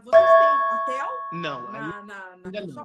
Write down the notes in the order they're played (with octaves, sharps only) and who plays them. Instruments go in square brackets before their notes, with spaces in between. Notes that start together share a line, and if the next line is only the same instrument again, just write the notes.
[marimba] E5 [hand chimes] C#6 G#6 A6